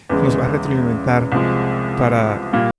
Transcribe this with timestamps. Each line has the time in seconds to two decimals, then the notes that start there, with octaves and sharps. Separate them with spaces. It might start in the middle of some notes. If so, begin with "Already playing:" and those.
0.10 E2 C#3 E3 G#3
1.32 C2 C3 F3 G#3
2.53 A#2 G3 A#3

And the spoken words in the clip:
nos va a retroalimentar para